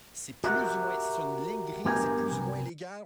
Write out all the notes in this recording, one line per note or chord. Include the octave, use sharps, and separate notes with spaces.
F#4 G4 A#4 E5 F#5
G2 B3 G4 A#4 D#5 G#5
C2